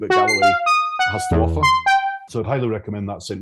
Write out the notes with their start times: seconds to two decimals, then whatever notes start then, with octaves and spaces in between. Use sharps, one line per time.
0.10 F#4
0.28 C7
0.42 F5
0.66 D#6
0.99 F#5
1.31 E2
1.63 C6
1.86 G5